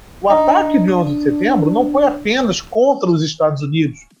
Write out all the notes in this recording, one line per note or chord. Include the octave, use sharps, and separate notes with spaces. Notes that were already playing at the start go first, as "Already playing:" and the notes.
D4 D#4
D#6